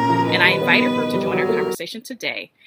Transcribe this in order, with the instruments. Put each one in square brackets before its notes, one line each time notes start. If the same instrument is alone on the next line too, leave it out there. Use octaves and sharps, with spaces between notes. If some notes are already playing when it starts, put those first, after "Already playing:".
Already playing: [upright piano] A#2 C#4 [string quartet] A#4
[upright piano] F3
[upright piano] D#3 [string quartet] B4
[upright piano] G3
B3
D#3
D#3
G3
[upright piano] F#3 [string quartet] A#4
[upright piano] A#3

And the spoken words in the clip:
and I invited her to join our conversation today